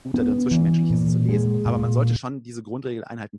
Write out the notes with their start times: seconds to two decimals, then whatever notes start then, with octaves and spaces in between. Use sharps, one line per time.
0.14 B3
0.51 E3
0.90 A#2
1.29 G#3
1.66 A#2